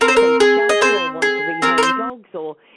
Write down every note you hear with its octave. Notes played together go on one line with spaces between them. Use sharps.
C4 A#4
C5
A#4
G#4
D#5
C4 C5
G#4
C4 A#4
A#4
C5